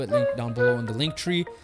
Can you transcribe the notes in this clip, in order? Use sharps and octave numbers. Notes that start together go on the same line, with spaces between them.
D5
C#5
B4